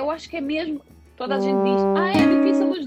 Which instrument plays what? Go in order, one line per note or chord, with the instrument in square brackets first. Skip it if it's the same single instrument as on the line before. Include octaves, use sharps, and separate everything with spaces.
[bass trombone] G3
[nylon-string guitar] C#4 D#4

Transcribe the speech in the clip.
eu acho que é mesmo. Toda a gente diz, ah, é difícil os